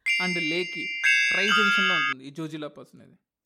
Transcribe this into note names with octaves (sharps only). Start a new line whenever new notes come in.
C7 D7 F7
G6 G#6 C7 C#7 E7 F7
D#6 F6 G6 F#7